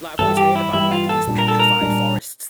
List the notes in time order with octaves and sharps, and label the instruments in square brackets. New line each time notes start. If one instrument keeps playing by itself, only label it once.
[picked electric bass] G2 E3 G3 [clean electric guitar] A4
[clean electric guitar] G4
E4
[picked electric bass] G2 E3 G3 [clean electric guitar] E4
[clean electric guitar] F4
A4
[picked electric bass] A#2 G3 D4
[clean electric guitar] A#4
A4
A#4
[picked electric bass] A#2 G3 D4